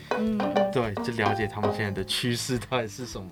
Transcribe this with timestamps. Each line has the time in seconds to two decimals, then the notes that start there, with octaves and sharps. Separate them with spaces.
0.11 B4
0.40 C4 D4
0.56 D5 G5
0.97 A#3
1.26 F4 G4
1.63 G#3 C4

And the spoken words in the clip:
嗯嗯，对，就了解他们现在的趋势到底是什么。